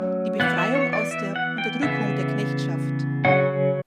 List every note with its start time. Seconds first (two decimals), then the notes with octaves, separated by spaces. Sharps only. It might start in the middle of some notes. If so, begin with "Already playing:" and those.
Already playing: F#3 A3 C#4
0.40 E3 B3 F#5
0.58 E5
0.75 C#5
0.93 D5
1.11 E5
1.36 F#5
1.58 G5
1.82 C#3 E3 B3 E5
3.25 C#3 F#3 C#4 F#5